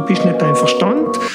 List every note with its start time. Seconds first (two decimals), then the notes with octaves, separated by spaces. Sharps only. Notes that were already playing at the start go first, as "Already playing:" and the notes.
Already playing: A#3 C#4
0.13 B2
0.34 C#4
0.55 B2
0.76 A#3
0.97 F#2